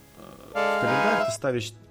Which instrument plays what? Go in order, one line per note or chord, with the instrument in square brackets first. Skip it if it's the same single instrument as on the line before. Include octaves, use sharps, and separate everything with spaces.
[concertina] G#3 F5 [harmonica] A4 D5
[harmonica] D#4 B4 G#5
E5